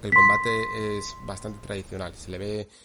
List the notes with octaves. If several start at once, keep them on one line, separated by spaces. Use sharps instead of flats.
C6 B6